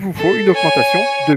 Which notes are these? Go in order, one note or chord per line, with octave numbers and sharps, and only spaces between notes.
A4
C#5 G#5